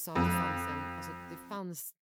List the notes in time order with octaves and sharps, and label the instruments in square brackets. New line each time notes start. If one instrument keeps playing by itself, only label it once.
[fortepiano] F2